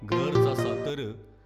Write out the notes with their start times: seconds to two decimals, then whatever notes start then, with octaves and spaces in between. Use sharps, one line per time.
0.12 F3 F4
0.35 A#2 G4
0.58 A#2 D#5